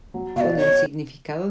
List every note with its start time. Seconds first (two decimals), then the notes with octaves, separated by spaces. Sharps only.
0.14 F#3
0.36 B2 F5
0.41 D5
0.57 D#4 C#5